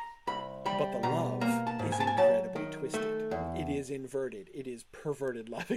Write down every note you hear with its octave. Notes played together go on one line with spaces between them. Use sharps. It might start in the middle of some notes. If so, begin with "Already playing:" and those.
Already playing: A#5
C2 B5
G3 B5
B2 A#5
A#3 A#5
A5
G#2
G#5
A5
G#5
F#3 A5
D#3
A3
E2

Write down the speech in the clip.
But the love is incredibly twisted it is inverted. It is perverted love.